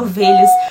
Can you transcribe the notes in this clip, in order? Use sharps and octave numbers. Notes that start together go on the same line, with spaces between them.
F#5